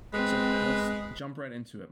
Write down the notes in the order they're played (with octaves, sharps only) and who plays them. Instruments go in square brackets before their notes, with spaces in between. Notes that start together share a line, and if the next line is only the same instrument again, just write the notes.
[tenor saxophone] G#3 [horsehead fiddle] C4 [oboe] B4